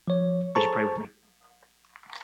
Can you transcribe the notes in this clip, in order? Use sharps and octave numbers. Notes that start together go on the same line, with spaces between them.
F3 C#5
G#4 A4 C5 A5 A#5 C#6